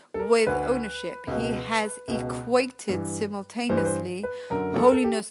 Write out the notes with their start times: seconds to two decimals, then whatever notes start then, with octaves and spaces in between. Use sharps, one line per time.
0.14 A4
0.19 A#4
0.47 D2 D3 B4
1.27 C#2 B2
2.08 C#2 B2
2.89 G2 E3
3.69 G2 E3 C5
3.77 B4
3.85 C5
4.23 B4
4.50 F#2 D3 A#4
4.77 A4
4.85 A#4
4.92 A4
5.04 G4